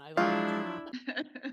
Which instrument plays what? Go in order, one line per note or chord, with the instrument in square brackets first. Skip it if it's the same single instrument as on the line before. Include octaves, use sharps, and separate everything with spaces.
[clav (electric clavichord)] F3 F#3 [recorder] G#3 [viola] D4 E4 [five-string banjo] F4